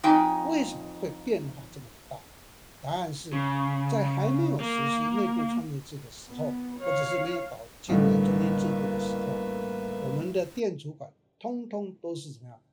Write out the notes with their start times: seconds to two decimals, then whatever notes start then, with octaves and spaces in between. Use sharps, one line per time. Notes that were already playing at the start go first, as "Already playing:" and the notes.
0.04 F2 D#4 G5 G#5
3.33 C#3
4.60 A#3
6.28 B3
6.80 C#5 F5
7.89 A1 G2 D3 A#3 B4 E5